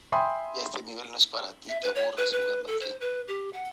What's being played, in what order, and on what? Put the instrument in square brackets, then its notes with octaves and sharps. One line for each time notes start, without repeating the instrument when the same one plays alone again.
[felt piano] E5 G5 G#5 B5 C6 D#6
[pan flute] E5
B4
C#5
B4
B4
A4
C5
B4
G4
F#5